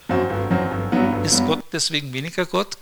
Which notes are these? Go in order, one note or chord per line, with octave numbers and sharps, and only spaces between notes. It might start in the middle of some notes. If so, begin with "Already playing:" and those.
F#2 F#3 C4 F#4
G1
F#2 F#3 C4 F#4
G1
G2 F#3 B3
G1
G2 F#3 B3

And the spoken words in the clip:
Ist Gott deswegen weniger Gott?